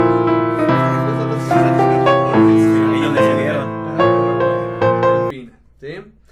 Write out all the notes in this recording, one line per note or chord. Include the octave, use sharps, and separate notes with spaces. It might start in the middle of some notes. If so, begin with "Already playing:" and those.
Already playing: A#2 F3 E4
E4
D#4
C3 E3 E4
C3 E3 F4
G4
C#5
A2 E3
A2 E3 C5
A#2 F3 C#5
C5
A#2 F3 C5
C5